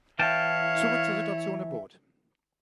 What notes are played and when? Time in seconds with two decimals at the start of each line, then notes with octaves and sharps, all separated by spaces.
0.19 E3 E4 C#5 E5 F5 G5 A5